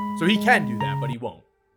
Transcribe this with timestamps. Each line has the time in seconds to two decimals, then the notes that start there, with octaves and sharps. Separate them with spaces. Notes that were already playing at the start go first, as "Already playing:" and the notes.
Already playing: G#3 B5
0.36 G#3
0.81 C#3 A#5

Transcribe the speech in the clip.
So he can do that, but he won't